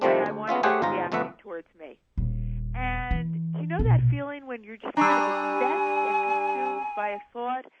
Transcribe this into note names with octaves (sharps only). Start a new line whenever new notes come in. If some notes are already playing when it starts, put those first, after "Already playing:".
C3 D#3 F3 G3 C4 D4
D2
B3 C#4 F4 E5
A3 G4 G#4 C5 C#5 F#5
G1 G#2 G#3 F4 A#5
G1 F2 A3 B4 E5 F#5
D#1
E3
A#1 B2
G3 D4 G#5 A#5 C#6 E6